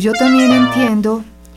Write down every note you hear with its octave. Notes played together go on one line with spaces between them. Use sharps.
F5
E5
D#5
A#2 D5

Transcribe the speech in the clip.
yo también entiendo